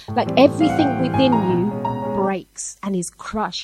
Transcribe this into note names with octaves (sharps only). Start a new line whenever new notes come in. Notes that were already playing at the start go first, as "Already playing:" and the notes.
A2
E3 G3 C4
A2
E3 G3 C4 F5
F#5
A2 G5
E3 G3 C4
A2 G#5
E3 G3 C4 A#5
B2
G#3 C#4
B2 A#5
G#3 C#4